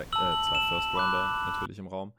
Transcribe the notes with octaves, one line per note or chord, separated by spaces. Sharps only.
A5 E6 F#7
F#7
F#7
E7
B5 D6 F#6